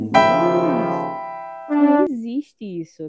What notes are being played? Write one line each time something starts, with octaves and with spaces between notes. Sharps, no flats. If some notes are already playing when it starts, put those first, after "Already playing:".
D#2 C#3 F3 E5 G5 B5
D4